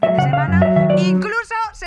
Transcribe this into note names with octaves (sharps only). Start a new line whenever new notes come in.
F#3 E5
C#3 F#5
C#3 F5
F#2
F#3 E5
D#3 E5
F#3 D5